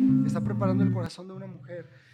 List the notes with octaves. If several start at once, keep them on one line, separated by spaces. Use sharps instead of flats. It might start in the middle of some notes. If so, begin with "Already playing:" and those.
Already playing: G#3 C4
C#3
A#2
A#2
F#3
F#3